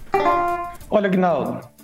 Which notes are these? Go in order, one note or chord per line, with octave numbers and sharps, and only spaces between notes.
G4
D4
F4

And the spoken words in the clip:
Olha, Aguinaldo,